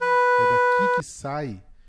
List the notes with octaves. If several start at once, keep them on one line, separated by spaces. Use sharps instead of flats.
B4